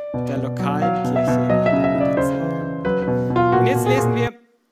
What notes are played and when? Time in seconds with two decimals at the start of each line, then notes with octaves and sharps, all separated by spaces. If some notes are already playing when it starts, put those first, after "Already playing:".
Already playing: D5
0.14 B2
0.36 B2
0.59 F#3
0.82 F#3 F5
1.04 B2
1.16 E5
1.28 B2
1.49 F#3 D#5
1.66 E5
1.72 C#3
1.84 E5
1.95 C#3
2.00 D5
2.17 C#3 C5
2.40 E3
2.62 C#3
2.85 F#3 B4
3.02 B4
3.08 B2
3.30 B2
3.36 F4
3.52 A#2 F#4
3.75 A#2
3.86 G#4
3.98 A#2